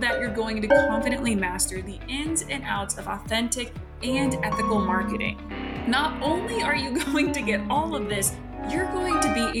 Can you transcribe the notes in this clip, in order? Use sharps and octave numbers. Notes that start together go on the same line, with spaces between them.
C5 E5
C#4 D#4 C#5 D5 G5
D#3 F3 C5
G#3 A#3 C#6
G2 C3
A#5
C#4
D4
G#3
A3
G#4
C3
C#4 D#4 F#4
D#5 G5 D#6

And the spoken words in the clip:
that, you're going to confidently master the ins and outs of authentic and ethical marketing. Not only are you going to get all of this, you're going to be